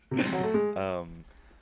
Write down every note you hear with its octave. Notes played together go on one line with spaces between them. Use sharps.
C3
C4
F#3
A3
G#3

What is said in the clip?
Ähm,